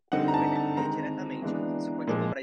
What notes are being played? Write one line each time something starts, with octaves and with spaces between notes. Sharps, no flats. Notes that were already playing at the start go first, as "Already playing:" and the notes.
D3 G3 C4 D#4 F#5
A#5
A5
A5
D#3 G#3 C4 A#5
E3 G#3 B3 D4
A#2 F3 G#3